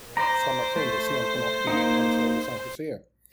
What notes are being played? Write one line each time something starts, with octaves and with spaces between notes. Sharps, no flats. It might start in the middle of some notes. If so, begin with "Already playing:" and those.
C5 D5 A#5
A3
A#3 D#4